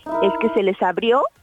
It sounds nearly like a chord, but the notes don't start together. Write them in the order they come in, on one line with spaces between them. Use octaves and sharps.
D#4 E5 E4 A#4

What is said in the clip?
es que se les abrió,